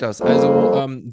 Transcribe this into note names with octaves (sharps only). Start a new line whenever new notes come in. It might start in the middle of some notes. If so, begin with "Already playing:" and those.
F2 G3 A#3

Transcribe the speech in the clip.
das? Also, ähm,